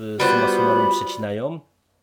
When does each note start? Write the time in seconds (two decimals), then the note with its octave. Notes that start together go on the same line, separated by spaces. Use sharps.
0.20 G3 B3 F4 F#4 C5 B5